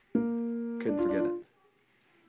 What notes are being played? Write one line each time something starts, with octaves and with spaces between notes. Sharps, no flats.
A#3
D4
F4
D4
F4